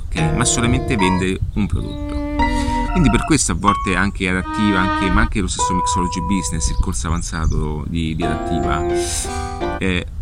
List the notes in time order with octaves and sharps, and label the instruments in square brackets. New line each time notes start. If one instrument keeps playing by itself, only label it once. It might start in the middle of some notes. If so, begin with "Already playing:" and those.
[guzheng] D#3 E3 [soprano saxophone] F4
[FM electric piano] G1 D2 A2
[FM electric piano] A3 C#5 [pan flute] A#5 [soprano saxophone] B5
[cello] D4
[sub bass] E1 [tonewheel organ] B3 [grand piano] A#5 B6
[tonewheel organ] F5 E6
[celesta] C#6
[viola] D#4 D#5
[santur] B4
[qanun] A#3 C4 E4 F4
F3
C5 F#5
B3 G4
F3 D4 G5 B5